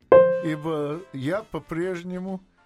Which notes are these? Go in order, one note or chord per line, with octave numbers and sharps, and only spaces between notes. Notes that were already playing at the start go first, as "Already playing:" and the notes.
C5